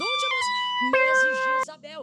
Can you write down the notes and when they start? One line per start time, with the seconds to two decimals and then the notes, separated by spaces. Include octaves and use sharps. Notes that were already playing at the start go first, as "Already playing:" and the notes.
Already playing: D6
0.31 C6
0.41 B5
0.93 C5